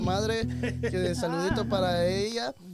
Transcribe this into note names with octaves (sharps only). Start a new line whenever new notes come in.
E2 A2 C3
E2 B2 B3
D2 A#2 A#3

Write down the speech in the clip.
madre. Que saludito para ella.